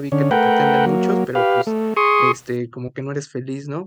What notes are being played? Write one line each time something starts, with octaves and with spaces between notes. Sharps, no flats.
D3 C#4
A3 A#4 B4 F#5 G5
F#3 A#3
G4 B4 F5
A3
G#4 C6 C#6 D#6